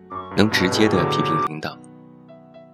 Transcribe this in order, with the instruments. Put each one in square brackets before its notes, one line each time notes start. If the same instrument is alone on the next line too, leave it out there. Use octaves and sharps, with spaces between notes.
[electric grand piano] F#2 [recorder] D6
[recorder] C#6
[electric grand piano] G2
G2 B2
A2 C#3
[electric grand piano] D3 F#3 [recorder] D6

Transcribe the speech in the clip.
能直接的批评领导。